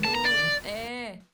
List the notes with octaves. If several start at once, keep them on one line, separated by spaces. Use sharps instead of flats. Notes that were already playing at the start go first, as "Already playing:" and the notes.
A5
A#5
D5